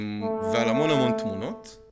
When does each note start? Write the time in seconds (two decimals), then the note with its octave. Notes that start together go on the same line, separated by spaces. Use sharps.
0.21 A3
0.72 A3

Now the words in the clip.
ועל המון המון תמונות.